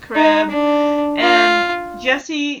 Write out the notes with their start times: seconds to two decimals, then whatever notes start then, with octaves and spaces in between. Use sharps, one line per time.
0.15 D#4
0.51 D4
1.21 F4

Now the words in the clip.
crib, and Jesse